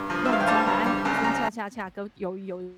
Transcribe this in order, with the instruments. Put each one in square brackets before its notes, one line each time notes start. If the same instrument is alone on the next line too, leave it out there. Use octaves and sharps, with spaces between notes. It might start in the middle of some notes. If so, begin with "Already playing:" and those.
Already playing: [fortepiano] G2
F3
E5
G2 F5
G5
G3 A5
G2
G3
C#2
A#5